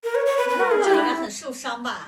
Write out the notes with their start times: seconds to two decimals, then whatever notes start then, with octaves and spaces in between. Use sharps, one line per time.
0.04 A#4
0.15 C#5
0.26 C#5
0.37 B4
0.49 B4
0.60 A#4
0.71 G#4
0.83 G4
0.94 E4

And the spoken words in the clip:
那领导那这个应该很受伤吧？